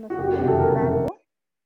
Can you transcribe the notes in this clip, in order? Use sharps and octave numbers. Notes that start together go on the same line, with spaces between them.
F#4
F#1 G4
F#4
F2 C3 D#3 G4
A4
F#1 A#4
F2 C3 D#3